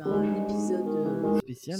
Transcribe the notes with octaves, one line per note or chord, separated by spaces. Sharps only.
G3
G#2 G#3
G2
G#2
B2
D#3
E3
D#3 G#3